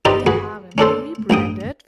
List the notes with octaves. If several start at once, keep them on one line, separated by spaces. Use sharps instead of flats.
D#4 G4 B4 C5 D5 D#5
F#4 G#4 B4
C#4 D4 A4 C5
A1 G2 G5 D#6